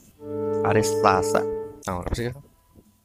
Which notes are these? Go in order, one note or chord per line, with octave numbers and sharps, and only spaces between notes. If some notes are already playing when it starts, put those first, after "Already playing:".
G#2 G#3 D4 A4